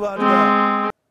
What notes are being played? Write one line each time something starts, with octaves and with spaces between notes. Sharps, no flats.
G#3 C4